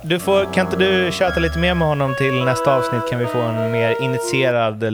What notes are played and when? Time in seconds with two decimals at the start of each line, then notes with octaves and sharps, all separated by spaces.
0.19 C2 F#2 C#5 D5 E5
1.27 D2 F6 G#6
2.08 C#5
2.41 E4 B4
3.24 D#4 E5
3.57 A#4
4.22 F4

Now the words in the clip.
du får, kan inte du köta lite mer med honom till nästa avsnitt? Kan vi få en mer initierad,